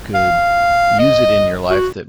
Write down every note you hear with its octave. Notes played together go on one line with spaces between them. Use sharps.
F5
D#5
F#4